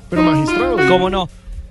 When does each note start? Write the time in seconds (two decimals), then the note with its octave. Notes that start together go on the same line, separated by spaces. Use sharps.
0.16 D#4
0.48 F4
0.77 F#4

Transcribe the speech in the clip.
Pero magistrado. ¿Cómo no?